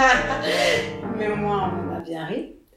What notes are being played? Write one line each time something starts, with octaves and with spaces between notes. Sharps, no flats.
A#2 F3 A3 D#4 D5
A#2 F3 A#3 D4 D#5
D5
A1 G2 D3 A#4
A#1 A#2 G3 A#3 D4
D#2 D#3 A#3
G1 G2 F3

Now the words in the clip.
Mais au moins, on a bien ri.